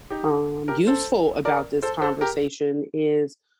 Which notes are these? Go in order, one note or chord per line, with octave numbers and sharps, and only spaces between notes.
D#4 G4
G4 A#4
A4 C5
A#4 D5
A4 C5
A4 C5
G4 A#4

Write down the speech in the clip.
um, useful about this conversation is